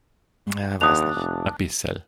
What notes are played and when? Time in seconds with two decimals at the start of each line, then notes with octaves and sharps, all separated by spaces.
0.81 D#2 D4 F#5 D#6 F7
1.15 F1